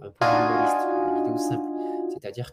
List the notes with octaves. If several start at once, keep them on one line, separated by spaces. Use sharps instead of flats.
D4 D#4 F4 F#4 D#5 G#5